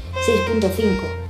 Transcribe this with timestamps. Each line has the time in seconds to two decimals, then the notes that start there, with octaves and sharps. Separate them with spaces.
0.14 C5
0.46 A#4
0.79 A#4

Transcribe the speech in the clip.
6.5.